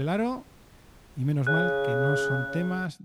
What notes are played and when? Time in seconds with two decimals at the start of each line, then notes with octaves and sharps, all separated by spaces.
1.47 C#3 F#6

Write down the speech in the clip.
el aro, y menos mal que no son temas